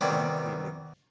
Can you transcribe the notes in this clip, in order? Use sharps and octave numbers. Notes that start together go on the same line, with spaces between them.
E2 C3 D#3 G3 D5